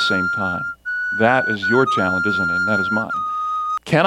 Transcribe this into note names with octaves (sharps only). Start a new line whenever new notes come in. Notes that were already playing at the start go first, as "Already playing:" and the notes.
Already playing: F6
F#6
F#6
F6
D#6
F6
F6
D#6